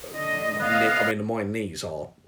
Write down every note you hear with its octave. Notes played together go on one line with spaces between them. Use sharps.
D3 D#5
B3 D#5 F5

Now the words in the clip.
uh, I mean, my knees are